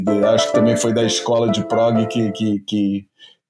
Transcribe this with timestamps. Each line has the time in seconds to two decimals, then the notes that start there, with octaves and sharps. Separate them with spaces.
0.07 D4 A4 C5 E5
0.23 D5
0.38 E5
0.54 D4 G#4 B4 D5
1.02 F4 A4 C5
1.48 E4 G#4 C5 E5
1.71 F5
1.95 F4 A4 C5 E5